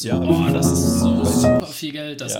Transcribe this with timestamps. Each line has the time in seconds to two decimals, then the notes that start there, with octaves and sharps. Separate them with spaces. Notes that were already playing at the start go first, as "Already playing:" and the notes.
0.12 F2
0.29 E3
0.47 C#3
0.64 F2
0.83 F#1
1.01 F#1
1.18 E2
1.35 B2
1.44 D#5